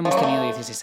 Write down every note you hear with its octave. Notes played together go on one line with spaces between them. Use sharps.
F3
F#3
A#3
A3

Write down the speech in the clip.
hemos tenido 16